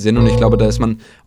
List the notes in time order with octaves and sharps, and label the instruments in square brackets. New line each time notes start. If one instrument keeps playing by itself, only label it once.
[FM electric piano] A1 A#2 B4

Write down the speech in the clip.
Sinn. Und ich glaube, da ist man